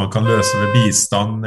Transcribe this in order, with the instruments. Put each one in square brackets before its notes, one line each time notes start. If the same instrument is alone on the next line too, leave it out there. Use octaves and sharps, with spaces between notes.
[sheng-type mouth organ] C5